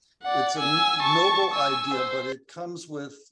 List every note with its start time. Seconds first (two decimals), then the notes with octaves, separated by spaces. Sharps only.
0.23 D5 F#5
0.59 G#5 E6
1.03 A5 C#6
1.54 G#5 E6
1.94 C5